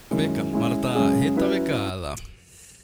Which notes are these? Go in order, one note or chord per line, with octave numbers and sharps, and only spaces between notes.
F#2 D#3 G#3 C#4 E4
G#3 C#4 E4
F#2 C#3 G#3 C#4 G#4
F#3 C#4 E4 B4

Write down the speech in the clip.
vikan? Var þetta hittavika eða?